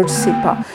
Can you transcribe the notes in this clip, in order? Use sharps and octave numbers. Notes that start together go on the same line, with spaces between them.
D3
B3
A3
A#3